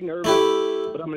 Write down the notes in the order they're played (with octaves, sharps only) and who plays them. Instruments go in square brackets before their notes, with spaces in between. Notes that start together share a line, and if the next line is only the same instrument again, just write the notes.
[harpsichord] A3 E4 G4